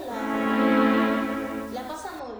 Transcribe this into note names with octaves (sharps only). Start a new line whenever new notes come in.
A3 C4 C#4 E4